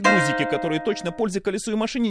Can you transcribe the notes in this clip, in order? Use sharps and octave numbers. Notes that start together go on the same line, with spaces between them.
D#4 C5 F5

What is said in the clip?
грузики, которые точно пользы колесу и машине